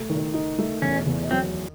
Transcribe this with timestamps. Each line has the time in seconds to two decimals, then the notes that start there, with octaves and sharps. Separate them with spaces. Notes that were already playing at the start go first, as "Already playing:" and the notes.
Already playing: A3
0.10 D#3
0.34 D#4
0.58 A3
0.82 E2 C#4
1.07 E2
1.31 F#3 C4